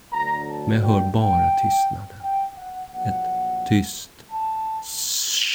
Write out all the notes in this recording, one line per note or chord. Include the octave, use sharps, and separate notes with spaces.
D2 D3 F#3 A#5
A5
G5
G5
G5
F#5
A#1 A#2 F#3 F#5
A5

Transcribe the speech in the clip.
Men jag hör bara tystnaden. Ett tyst